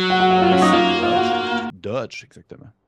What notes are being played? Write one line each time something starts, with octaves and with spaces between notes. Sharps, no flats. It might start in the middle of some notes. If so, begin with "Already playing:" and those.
Already playing: F#3
F#4
F#4
F#4
F4
C#4
D#4
A#3 F4
F4
F#4